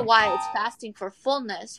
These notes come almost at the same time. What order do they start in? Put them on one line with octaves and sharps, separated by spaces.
D#6 A5 G5 A#5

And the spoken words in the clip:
of why it's fasting for fullness.